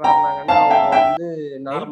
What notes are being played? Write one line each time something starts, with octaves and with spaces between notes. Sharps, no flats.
G5 A#5
F5 A5
E5 G5
E5 G5